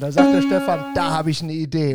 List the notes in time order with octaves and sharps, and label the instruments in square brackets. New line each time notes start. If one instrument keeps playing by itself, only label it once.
[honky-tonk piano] C#4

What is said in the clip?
Da sagt der Stefan, da habe ich eine Idee.